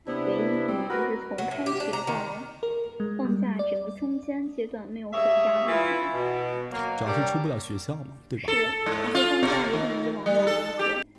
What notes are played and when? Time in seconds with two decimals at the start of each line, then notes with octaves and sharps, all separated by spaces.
0.07 C3 B3 D4 E4
0.68 G3 C4
0.90 F#4 A#4 B4
1.38 F#3
1.51 A2
1.66 G4
1.80 D4
1.93 A#5
2.07 D#3
2.63 A#4
3.00 G#3
3.25 G3
3.59 D5
5.13 G3 A#3 G#4 C#5 E5
5.68 E3 E4 F4
6.13 B2
6.71 F#3 A#3
7.06 G3 D4 G4 A#4 C#5 D5
8.48 A4
8.86 G#2
9.15 F4
9.43 B2
9.73 D#3
10.26 G3
10.47 A4
10.79 G4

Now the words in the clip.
唯一一年就是从开学到放假整个中间阶段没有回家的一年，主要是出不了学校嘛，对吧？是，然后放假也比以往晚一些。